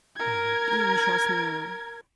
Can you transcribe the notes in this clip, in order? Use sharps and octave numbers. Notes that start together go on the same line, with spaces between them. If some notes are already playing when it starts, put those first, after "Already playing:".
A#4 G#6